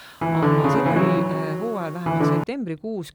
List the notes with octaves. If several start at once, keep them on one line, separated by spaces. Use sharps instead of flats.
E3
D3
C#3
C#3
E3
F#3
E3
D3